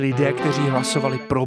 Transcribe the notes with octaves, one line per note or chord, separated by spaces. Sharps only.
B2
F3 C4 G4
A3 C#7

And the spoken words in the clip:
lidé, kteří hlasovali pro